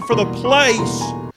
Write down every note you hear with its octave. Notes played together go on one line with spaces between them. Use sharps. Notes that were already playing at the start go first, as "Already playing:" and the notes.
C#6
E2 B2 G3 A#3 A#5 C6
B5 C#6
B5
E2 B2 G3 A#3 A#5 C6
G#5 A#5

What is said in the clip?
for the place